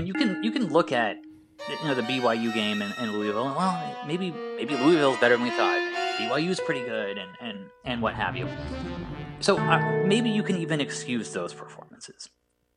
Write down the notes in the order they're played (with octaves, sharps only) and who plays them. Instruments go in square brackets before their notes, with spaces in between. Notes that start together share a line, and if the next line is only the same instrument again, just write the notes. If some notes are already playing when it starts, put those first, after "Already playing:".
[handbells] D#4
[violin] D5 A#5
F#5 G6
E6 A#6
C#5
B3
[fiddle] A#3
D#4 F5
D#4 B5
F4
F#4 F5
[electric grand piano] B4
[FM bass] C#2
A#2
F1
C3
D4
D2
C4
F3
G1
D3
[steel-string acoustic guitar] B2 F#3 A4 [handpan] D#3 [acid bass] A3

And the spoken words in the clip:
fair. you can you can look at you know the BYU game in, in Louisville, and well, maybe maybe Louisville's better than we thought. Man, BYU's pretty good, and and and what have you. So uh, maybe you can even excuse those performances.